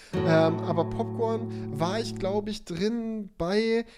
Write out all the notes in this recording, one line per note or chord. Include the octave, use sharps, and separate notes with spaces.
A2 F#3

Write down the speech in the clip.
Ähm, aber Popcorn war ich, glaube ich, drin bei.